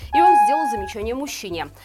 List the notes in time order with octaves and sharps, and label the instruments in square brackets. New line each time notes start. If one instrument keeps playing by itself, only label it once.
[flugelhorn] G#5